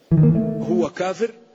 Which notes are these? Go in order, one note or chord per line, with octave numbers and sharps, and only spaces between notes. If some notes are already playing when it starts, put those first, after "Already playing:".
E3
D#3
A#3
E3
A3